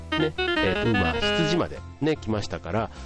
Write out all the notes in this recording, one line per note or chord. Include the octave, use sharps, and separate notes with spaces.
D#4
F4
F#4
F4
D#4
F#3
G#3
A#3
B3
B3
A#3
G#3